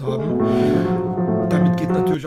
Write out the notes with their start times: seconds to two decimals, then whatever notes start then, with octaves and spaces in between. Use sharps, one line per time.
0.07 A3
0.18 G#3
0.29 B2
0.40 A2
0.50 B2
0.62 D3
0.74 F3
0.85 F#3
0.96 F#3
1.07 F#3
1.17 F3
1.28 A2
1.39 F3
1.51 F3
1.61 F3
1.89 F#3